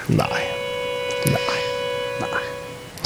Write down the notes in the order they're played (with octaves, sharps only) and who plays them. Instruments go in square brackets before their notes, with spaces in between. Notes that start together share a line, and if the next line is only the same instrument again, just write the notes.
[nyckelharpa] B4 C#5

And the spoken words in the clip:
Nei. Nei. Nei.